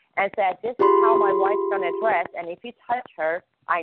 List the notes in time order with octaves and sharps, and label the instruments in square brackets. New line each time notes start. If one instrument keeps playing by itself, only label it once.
[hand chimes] F4 G4 G#4 B5 C6